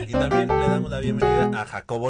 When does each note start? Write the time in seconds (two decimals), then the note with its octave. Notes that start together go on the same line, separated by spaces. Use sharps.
0.13 C#2 C4 D4
0.31 B2 F#3 B3 F4 G4
0.49 C#2 G4 A4
0.67 B2 F#3 B3
0.86 B1
1.04 B2 G#3
1.21 B1 F#4 G#4
1.38 B2 G#3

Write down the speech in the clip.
Y también le damos la bienvenida a Jacobo